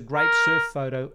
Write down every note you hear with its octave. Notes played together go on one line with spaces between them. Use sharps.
A#4